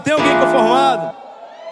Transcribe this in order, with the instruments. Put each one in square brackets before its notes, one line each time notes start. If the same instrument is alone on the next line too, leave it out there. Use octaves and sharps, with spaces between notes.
[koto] E3 B4 [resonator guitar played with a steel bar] A#3 D4 G#4 [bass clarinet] F4